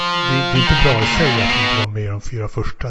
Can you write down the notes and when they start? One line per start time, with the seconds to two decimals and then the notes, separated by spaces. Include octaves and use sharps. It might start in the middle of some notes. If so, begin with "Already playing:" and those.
Already playing: F3
0.55 F3
0.67 D#3
0.78 C#3
1.02 A#2
1.14 G#2
1.25 A#2
1.37 A#2
1.49 B2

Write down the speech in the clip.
Det, det, är inte bra i sig att inte vara med i de fyra första.